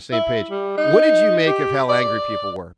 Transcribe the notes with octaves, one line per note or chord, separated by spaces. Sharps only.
E4
G3
D#4
G4
D5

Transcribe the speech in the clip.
same page. What did you make of how angry people were?